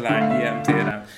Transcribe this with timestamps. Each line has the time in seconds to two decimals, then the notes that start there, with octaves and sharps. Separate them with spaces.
0.09 D3 A3 E5
0.21 F5
0.31 E5
0.68 D3 G3